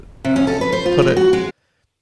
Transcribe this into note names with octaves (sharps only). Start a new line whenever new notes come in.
C3
C#4
A4
B4
C5
F4
G#3
F#4
G#3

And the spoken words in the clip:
uh, put it